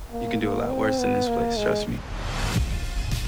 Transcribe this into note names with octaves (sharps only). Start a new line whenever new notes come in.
A#3
A#3
C4
B3
A#3
G#3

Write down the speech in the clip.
You can do a lot worse than this place, trust me.